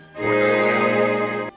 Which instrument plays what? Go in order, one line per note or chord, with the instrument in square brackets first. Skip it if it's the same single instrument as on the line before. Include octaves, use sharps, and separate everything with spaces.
[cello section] A#2 G#3 D#4 G#4 C5